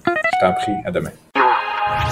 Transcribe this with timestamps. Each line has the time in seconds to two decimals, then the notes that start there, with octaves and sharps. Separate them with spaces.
0.07 F4
0.16 D#5
0.24 E5
0.33 F#5